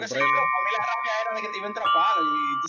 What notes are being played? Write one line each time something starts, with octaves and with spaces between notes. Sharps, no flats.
C6 D6 A#6 C#7 D7
D6 F6 F7 F#7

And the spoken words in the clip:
que sé sorprende. yo, para mí la rabia era de que te iba a entrar palo. Y tú